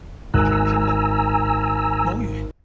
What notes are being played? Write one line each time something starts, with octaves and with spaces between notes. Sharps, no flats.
G#1 G#5 A#5 E6 F#6